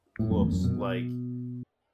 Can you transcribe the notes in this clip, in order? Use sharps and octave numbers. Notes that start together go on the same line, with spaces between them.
A2
F#2
E2
F#2
B2